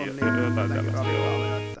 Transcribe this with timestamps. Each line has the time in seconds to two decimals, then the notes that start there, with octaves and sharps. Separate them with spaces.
0.22 G#2 B3 E4 G#6
1.00 D#4 G#4 A#4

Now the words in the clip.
on niin jotenkin radikaaleja, joo. että